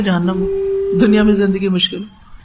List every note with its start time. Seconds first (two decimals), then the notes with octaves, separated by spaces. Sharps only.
0.22 F4
0.34 G4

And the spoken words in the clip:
جہنم ہو۔ دنیا میں زندگی مشکل ہو۔